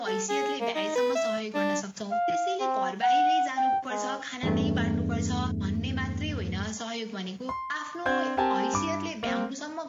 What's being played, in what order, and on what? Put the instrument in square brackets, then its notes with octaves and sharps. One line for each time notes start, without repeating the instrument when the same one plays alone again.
[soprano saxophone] A4
G#4
A#3
D#4
B4
E5
D4
[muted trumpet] F5
C4
F#5
G5
G#3
[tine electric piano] E2 G2 A3
[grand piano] C6
C4 D4 C5 G6 G#6
C4 G4 A#4 G#5 A5
G2 D6
A#3 C4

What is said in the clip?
हैसियतले भ्याएसम्म सहयोग गर्न सक्छौँ। त्यसैले घर बाहिरै जानुपर्छ खाना नै बाँड्नुपर्छ भन्ने मात्रै होइन सहयोग भनेको। आफ्नो हैसियतले भ्याउनुसम्म